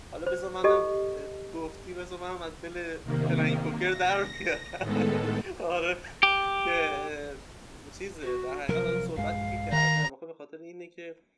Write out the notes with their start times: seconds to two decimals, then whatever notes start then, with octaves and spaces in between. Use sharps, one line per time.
0.26 C5
0.64 G4 A4 D#5
3.04 C3 D#3 A#3
3.90 A#6
4.79 A2 D#3 G#3 B3 A4
6.23 G4
8.23 F#4
8.69 C3 F3 F#3 A#4
9.16 A#1 G2 G#3 F5
9.72 D#3 A#5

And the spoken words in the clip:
حالا بذار منم گفتی بذار منم از دل planning poker در بیارم. آره. که چیزه در حقیقت اون صحبتی که کردم آخه به خاطر اینه که